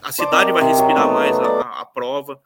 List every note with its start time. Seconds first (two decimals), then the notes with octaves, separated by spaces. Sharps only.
0.19 C5 D5 A5 D6
0.32 C4 A#4 D#5
0.61 C3
0.78 F#3
0.96 A3 B3 D#4
1.44 D5 D#5